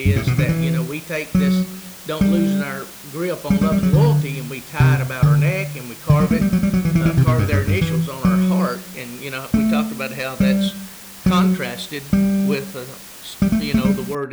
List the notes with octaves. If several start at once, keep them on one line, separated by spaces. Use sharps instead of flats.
G2
A2
B2
D3
E3
F#3
G3
G3
G3
G3
F#3
D3
C3
D3
D3
F#3
A3
G3
F#3
G3
F#3
E3
E3
E3
C3
B2
G2
G2
G2
E3
F#3
A3
G3
F#3
G3
G3
A3
A3
G3